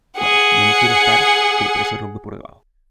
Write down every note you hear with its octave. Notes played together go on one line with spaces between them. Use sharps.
G#4 F#5